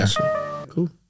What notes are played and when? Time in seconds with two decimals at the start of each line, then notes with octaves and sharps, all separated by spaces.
0.16 G2 D3 F#3 A3 D#5
0.35 D5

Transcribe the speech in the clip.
Gotcha. cool